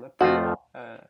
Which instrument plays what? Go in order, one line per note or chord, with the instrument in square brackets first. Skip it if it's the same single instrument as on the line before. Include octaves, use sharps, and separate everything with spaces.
[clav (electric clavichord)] F2 F3 A3 F4 [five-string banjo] F#4